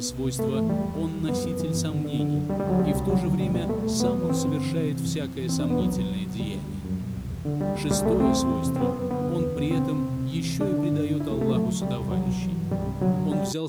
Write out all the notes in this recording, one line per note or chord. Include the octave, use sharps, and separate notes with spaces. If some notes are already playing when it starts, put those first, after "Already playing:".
Already playing: B3
C2
C3
G2 A3
E3
E2 G3
E2
E3
D2
F#2 B3
F#2
E3
G2
D3
D3
D3
F#2
D2 G3
G3
D2
F#3
C2 G3
C2
D2 F#3
D2
B2 G3
B2 G3
B2 A3
E2
E2 B3
E3
G2 C4
D3
E3
C3
E3
F#2
F#2
E3
E2 C4
D4
E2
B3
C2 F#3
B2
D2
D2
D2 G3
D2
F#2
F#2
B2
C2
E2
D3
D2 G3
D2
C2 G3
C2 A3
E2 C4
E2
E2
C3
C4
F#2 B3
F#2
D3 B3
D2
E2
D3
B2 C4
E2
C3
D2
E3
C3
D3 D4
D3
G2
D3
C2 E4
A3
C3
A3
D2 F#3
D2
C3 G3
E2
C2 F#3
B2
E3
G2
C2 G3
C3
D3 F#3
F#2
G3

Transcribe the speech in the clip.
свойство– он носитель сомнений, и в то же время сам он совершает всякое сомнительное деяние. Шестое свойство– он при этом еще и предает Аллаху сотоварищей. Он взял